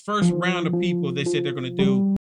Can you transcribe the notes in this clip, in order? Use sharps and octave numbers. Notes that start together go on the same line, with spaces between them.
F3
F3
F3
G3